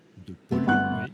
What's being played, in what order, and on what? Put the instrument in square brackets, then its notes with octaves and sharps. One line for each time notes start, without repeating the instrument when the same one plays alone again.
[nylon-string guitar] A3 B3 C4
[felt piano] G1 F#5 F#6